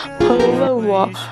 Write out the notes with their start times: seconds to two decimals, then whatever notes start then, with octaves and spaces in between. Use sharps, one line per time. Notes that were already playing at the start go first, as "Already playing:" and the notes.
0.20 F3 A#3 D#4 F4 G#4
0.39 G4 A#4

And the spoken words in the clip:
朋友问我